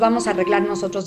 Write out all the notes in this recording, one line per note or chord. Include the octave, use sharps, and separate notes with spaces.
E4
F4
F#4
F4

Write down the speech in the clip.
vamos a arreglar nosotros